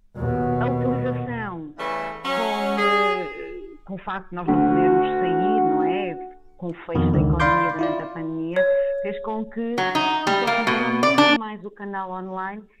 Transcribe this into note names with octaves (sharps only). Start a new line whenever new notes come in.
D#2 B2
C#3 E3 G3 A3 B3 C#4
F#3 C#4
G#4
D2 D3 F#4
F2 B2 D#3
C#2 D3 D#3
D5 F5 B5 C6 D6 G6
E4 F4 D5
C#5
F#3
D#4
G3
A#3
B2
D5
D4